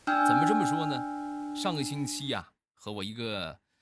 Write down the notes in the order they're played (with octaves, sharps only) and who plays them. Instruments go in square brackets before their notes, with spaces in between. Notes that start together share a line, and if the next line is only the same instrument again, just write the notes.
[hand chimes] D4 G5 G#5 E6 F6 G6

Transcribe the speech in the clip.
怎么这么说呢？上个星期啊，和我一个